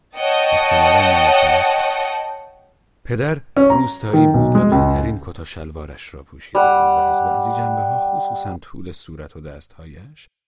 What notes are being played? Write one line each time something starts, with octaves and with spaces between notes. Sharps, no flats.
C#5 D#5 F#5 G5 A5
C#4
A#5
D#3
B1
G#3
C#2
G3 F#5